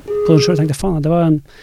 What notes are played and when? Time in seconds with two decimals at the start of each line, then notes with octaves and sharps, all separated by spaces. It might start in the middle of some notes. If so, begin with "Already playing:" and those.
0.08 G#4